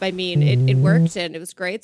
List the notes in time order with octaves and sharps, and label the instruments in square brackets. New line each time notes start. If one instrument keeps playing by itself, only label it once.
[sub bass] D3
B2
C3
D3
E3